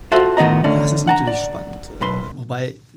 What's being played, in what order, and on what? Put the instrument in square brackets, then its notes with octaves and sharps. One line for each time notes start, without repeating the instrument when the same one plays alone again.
[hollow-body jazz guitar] F4 F#4 A4 C5 E5
A2 D#3 B3 D#5 A#5
D3 A3 C#4 D5
F#5 A5 A#5
D5
B1 B4 C6